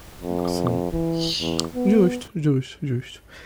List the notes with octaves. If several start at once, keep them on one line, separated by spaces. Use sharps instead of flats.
F2
E3
E2
B3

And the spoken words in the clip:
Sim. Justo, justo, justo.